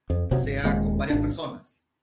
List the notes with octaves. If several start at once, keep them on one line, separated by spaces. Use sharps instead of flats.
F2
G1 C3 F#3
G#1
D#1 D#2 G#3 C4
G#1 D4